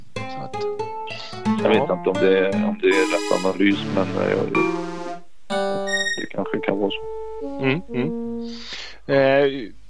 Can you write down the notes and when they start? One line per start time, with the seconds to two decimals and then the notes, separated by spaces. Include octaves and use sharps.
0.16 C4
0.54 G#4
0.79 A4
1.10 E5
1.33 F#4
1.45 A3
1.58 G#3
1.74 F3
2.15 D4
2.52 G#3
2.91 D#4 G#4 B5 D#7
3.70 A2 D3
4.55 F3 E4 F#4 G4
5.50 G3 F#5
5.87 A#6
6.45 A4
7.42 C#4
7.90 A#3